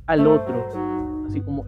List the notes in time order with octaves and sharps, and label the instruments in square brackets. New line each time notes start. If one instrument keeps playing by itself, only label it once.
[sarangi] A3 [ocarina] C5 D#5
[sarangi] F#3
[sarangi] F#3 [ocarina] D#4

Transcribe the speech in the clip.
al otro. Así como